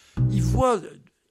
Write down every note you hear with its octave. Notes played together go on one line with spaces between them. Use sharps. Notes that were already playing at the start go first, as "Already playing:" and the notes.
B1